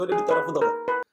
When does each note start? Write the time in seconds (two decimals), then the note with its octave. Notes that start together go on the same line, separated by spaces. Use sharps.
0.12 G#4
0.31 B4
0.61 A#4
0.88 B4